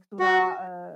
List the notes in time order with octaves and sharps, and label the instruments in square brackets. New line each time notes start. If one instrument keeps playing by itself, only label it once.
[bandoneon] F#4